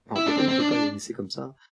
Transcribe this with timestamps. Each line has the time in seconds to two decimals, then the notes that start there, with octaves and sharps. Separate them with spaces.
0.16 E4
0.26 D4
0.37 C4
0.49 C4
0.59 D4
0.71 D4